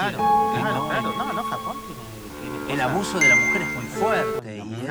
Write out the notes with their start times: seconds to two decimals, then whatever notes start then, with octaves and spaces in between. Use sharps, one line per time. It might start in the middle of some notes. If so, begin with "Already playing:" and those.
0.18 A3 G#5 C#6
2.29 D2
3.21 C7
3.95 A3 G4 A4 E6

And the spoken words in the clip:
Claro, eh, claro, ¿no? claro. El- No, Japón tiene, tiene El abuso de la mujer es muy fuerte y mujer.